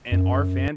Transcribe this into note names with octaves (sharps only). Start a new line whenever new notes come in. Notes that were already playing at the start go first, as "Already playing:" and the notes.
F#2